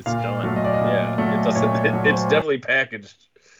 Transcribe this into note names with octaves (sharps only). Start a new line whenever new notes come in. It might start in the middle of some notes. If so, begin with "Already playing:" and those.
A#2 F5
F#3 A3
D#5
D5
D#5
A#2
F#3 A3
A#2 C#5
F#3 A3
C5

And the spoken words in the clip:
It's done. Yeah, it doesn't. It's definitely packaged